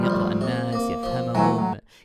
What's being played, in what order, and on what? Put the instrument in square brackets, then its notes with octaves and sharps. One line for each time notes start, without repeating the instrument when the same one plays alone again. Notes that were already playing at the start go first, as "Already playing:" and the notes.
Already playing: [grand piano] F3 G3
[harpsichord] D2
C3
A#3
F3
[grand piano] E3 F#3 [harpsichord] A3
[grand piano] F#3